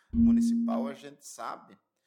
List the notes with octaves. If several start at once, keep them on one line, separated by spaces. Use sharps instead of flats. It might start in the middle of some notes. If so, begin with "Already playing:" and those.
A#3 E4